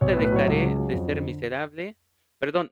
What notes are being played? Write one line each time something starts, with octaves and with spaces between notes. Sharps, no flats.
B1 C#5
B4
A2
B4
F#3 C#5
C#2
C#3
F#3
F2
D3